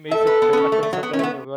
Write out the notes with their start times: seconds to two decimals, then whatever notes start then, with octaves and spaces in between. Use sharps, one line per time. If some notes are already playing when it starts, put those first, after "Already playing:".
0.11 A4 E5
0.27 B4
0.42 B3
0.53 B3
0.57 C#4
0.72 A3
0.83 A3
0.93 F#3
1.03 B3
1.13 C#4
1.19 A3
1.23 B3